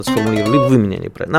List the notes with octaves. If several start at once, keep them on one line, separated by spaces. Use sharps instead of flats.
C4
A3
F4
E4
C#5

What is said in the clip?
э, сформулировал, либо вы меня неправильно.